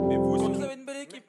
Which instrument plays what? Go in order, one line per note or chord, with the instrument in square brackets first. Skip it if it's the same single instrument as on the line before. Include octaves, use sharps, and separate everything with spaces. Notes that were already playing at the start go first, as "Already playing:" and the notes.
Already playing: [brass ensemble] F2 C3 G3